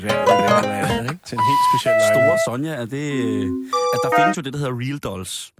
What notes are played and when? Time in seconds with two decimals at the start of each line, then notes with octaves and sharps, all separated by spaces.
0.09 G#3 C#4
0.26 B4 C#5 F5
0.48 G#3 A#3 D#5
0.63 C4
0.90 A#3
1.37 B5
1.86 E5
3.11 C4 F#4
3.73 B4 G#5 D6
4.12 D#4 F5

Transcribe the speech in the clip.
særligt, det eller andet, ikke? Til en helt speciel lejlighed. Store Sonja, er det... øh, At der findes jo det, der hedder Real Dolls.